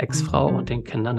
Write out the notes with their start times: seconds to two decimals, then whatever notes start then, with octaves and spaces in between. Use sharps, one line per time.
0.09 C3 D#3
0.28 E2
0.48 B2 F#3 C4
0.66 G1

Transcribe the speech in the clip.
Ex-Frau und den Kindern